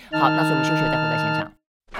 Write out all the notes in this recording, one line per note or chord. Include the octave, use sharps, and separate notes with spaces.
D#3 D#4 A5 F6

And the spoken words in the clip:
好，那所以我们休息再回到现场。